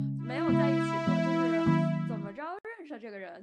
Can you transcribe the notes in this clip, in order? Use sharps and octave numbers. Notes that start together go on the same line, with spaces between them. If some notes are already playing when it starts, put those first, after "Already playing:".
Already playing: C#3 G#3 C#4
E4
C#3 G#3 B3
E3 G#3 B3
D#3 F#3 A#3 C#4